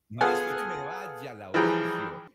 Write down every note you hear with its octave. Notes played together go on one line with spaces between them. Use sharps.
B3 F4 G#4 A4 F#5 G#5
E3 F3 G3 G#4 G5 A#5